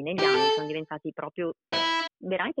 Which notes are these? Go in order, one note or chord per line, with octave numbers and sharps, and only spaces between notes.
G4
A4
E4